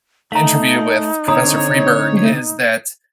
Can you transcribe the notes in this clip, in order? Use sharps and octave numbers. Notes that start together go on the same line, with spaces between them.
A3 D#4 F5 A#5
D3 C4 C#5 A#5 D#6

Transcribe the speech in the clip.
interview with Professor Freeberg mm-hmm. is that